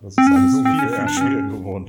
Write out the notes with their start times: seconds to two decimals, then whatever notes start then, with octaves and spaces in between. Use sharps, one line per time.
0.18 C4
0.27 C#4
0.36 C4
0.65 C4
0.79 C#4
0.93 C#4
1.07 D4
1.17 C4
1.21 C#4